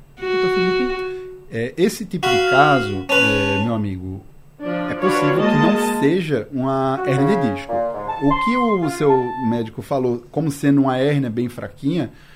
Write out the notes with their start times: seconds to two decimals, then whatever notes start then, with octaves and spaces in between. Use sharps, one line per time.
0.20 F#4
2.23 F#4 F5 B5
3.09 C#4 B4 A5
4.62 F3 D4
5.00 D4 F4 F#4 B4 C#5
5.35 G#3 A#3 D#5 A5
6.97 F#4
7.17 C#3
7.69 A#2
7.94 G#2
8.09 A5
8.31 C6
8.82 F4
9.09 A5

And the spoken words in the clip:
Doutor Felipe? É, esse tipo de caso, é, meu amigo, é possível que não seja uma hernia de disco. O que o seu médico falou como sendo uma hernia bem fraquinha,